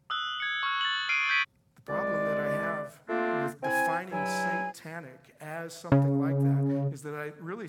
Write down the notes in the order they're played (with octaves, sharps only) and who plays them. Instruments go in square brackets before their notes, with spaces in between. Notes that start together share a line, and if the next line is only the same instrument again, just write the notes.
[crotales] D#6 E6 F#6
G#6 C#7
C#6 F6
A6 F#7
F6 C7 D7 D#7
G6 G#6 B6 D7 D#7
[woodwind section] C2 G#3 D5
A3 A#3 C4 D4 F4
C4 E4 G#5
G2 F#3 E4 G#5
[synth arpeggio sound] C#3